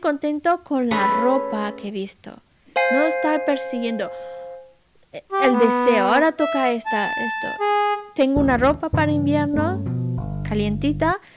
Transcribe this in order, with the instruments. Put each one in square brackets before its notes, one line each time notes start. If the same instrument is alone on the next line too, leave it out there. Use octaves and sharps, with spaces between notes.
[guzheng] A3 C#4 G#4 A4 B4
[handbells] C5 F5 G#5 C7
[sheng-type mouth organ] G4
B3
E5
A5
G#4
[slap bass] A1 D2
G2 C#3 E3 G3
G2 A3 C#4
B2 F3
G1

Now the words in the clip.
contento con la ropa que he visto. No estar persiguiendo eh, el deseo. Ahora toca esta, esto. Tengo una ropa para invierno, calientita.